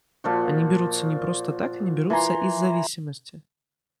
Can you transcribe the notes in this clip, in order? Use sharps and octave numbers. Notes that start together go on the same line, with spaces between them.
A#2 F3 F#4
E3 G#5 A#5 C6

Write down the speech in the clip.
Они берутся не просто так, они берутся из зависимости